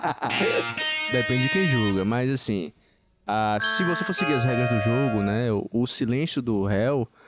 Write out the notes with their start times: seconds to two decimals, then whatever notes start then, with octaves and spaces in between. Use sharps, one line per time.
0.31 A#2
0.78 D#4
3.60 A3 G6 G#6 G7
4.18 G#4 C#5 F5 D#7
4.48 D#5